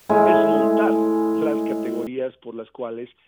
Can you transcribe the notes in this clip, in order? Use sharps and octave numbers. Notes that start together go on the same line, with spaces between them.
A2 G#3 G#5 B5